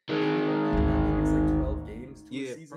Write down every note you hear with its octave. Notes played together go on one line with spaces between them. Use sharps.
D#3 G#3
G#1 D2